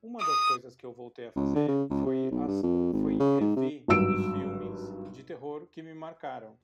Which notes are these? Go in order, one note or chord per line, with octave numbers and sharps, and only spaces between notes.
D#6
C#2
D3
C#3
C#2
C3
B1
G2
F2
G#1
C#3
G#2
C3
G#1 G2 F#3 E6 D7